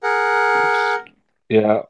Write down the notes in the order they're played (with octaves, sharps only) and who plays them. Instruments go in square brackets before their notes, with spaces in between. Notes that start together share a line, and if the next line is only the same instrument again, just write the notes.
[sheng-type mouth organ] G#4 A#4 F#5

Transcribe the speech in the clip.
yeah.